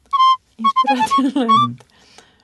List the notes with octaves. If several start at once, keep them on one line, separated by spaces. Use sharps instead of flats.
C#6
C6
C#6
C6
G#5
A5
C#6
C#6
D6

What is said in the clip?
inspiraation lähdettä.